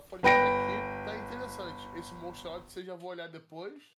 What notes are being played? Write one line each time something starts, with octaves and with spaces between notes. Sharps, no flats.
G1 B4 G5 A#6 D7